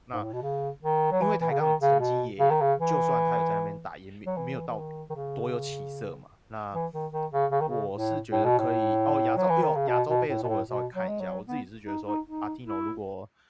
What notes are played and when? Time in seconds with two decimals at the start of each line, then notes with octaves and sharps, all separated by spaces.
0.13 G#2
0.23 A2
0.33 B2
0.42 C#3
0.82 D#3
1.12 F#3
1.22 E3
1.41 E3
1.51 C#3
1.60 D#3
1.81 C#3
2.00 B2
2.39 C#3
2.50 D#3
2.61 C#3
2.79 E3
4.26 F#3
4.37 E3
4.68 E3
4.76 D#3
5.10 D#3
5.15 C#3
6.73 E3
6.93 D#3
7.12 D#3
7.32 C#3
7.51 C#3
7.61 D#3
7.69 C#3
7.92 A2
8.31 A2
8.44 B2
8.59 A2
9.37 F#3
9.50 E3
9.62 D#3
9.76 C#3
9.88 B2
10.08 B2
10.28 A2
10.43 B2
10.48 A2
10.68 B2
10.94 F#3
11.09 G#3
11.21 F#3
11.47 B3
11.85 D#4
12.05 D#4
12.26 D#4
12.65 E4